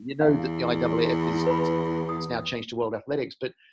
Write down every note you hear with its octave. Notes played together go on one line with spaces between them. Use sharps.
E2 F5
B4 B5
D#6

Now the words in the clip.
You know that the IAAF is. It's now changed to World Athletics, but